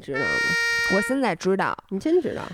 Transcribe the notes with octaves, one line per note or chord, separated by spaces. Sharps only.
A#4